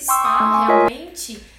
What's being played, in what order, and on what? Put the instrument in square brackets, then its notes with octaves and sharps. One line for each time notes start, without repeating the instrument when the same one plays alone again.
[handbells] G5 C6 C#6 E6
C6 C#6 D#6
A3 G#5
G#5 C#6
F4 A#4 C#5 D#5 G#5 B6